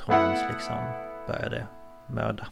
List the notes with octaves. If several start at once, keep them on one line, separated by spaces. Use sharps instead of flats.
A3 B3 E4 F#5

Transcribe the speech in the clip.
hon ens liksom började mörda.